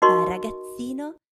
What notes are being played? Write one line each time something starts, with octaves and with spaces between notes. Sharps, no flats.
D#4 F#4 A#4 D#5 C6 C#6